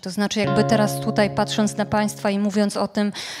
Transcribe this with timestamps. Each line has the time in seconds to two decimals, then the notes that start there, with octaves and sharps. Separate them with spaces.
0.44 C#3 F4